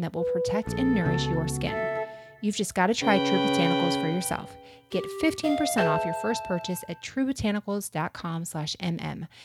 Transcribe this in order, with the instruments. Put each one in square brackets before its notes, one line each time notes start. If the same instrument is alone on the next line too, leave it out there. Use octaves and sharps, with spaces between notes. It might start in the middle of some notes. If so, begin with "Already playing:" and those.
[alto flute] B4
[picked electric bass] A#1 [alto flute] G#4 [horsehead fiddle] A4
[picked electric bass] C#2 C#3 B3 [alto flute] F#4
[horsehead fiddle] A4 E5
[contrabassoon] C#3 [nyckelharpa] B4 G5
[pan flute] G4
[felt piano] D#5 [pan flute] F5
[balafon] G#4 B4 G5 [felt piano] E5 G6 E7 [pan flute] A5